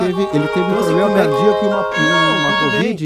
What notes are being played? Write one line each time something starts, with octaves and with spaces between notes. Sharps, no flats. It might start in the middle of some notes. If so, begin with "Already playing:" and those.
Already playing: G4
D#5 G#5 C#6
G#4 A#4
D#5 G#5 C#6
G#4 C5
D#5 G#5 C#6
G#4
D#5 G#5 C#6
D#5
A#5 C#6 F6
C#5 D#5
A#5 C#6 F6
D#5
A#5 C#6 F6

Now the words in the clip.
ele teve, ele teve Então, um assim, problema é que- cardíaco e uma, e Não, uma Covid.